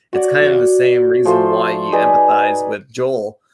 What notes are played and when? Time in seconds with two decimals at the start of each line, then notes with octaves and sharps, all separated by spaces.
0.13 F#4 C#5 D5 F#5
1.25 F3 A3 A4 C5
1.92 D#4 G#4 B4 D5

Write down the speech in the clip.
It's kind Yeah. of the same reason why you empathize with Joel